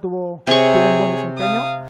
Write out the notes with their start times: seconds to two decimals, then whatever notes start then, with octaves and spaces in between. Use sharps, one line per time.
0.47 C3 G#4 C#5 C#6
1.38 F5 D#6